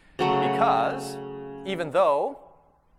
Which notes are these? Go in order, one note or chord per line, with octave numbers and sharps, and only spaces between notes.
C#3 F#3 A3 F#5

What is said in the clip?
Because even though,